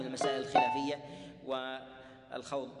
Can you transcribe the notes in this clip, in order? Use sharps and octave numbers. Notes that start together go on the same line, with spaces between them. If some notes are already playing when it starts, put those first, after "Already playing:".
G#4 F5
F#5 A5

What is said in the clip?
المسائل الخلافية والخوض